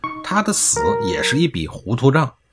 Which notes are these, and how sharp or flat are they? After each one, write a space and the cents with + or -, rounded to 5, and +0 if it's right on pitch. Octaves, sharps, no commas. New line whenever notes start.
D#4 +0 C#6 +0
F#3 +20 A#4 +0